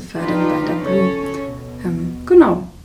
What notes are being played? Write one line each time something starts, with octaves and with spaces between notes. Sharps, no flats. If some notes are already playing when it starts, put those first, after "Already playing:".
D4 D#4 F4 G4 B4
C#3 C#4 A4 C#5
B2